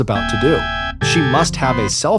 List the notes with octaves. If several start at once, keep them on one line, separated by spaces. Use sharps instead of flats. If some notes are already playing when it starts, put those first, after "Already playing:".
D#1 A#3 E5 G5 G#5
G2 A#2 D3 G4 A4 G#5
F#1 D3 F3
B3 C5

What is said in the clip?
about to do. She must have a cell